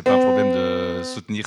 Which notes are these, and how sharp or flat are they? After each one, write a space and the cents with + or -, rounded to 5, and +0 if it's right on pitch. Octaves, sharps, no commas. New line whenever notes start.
C4 -40